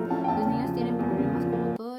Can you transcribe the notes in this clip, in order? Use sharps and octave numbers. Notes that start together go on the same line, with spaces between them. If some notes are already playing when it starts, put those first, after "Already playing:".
Already playing: A2 F3 A3 A#5 F6
C#4 A5
G5
E2 A5
C#3
F3
A#3
E2
C#3
F3
A#3